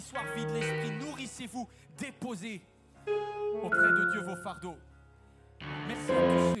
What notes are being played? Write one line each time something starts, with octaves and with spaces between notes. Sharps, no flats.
D#3 C#4
F#4 G4 B4
G#4
A3
F3 F6 F#6
D2
F2 F3 E4 C5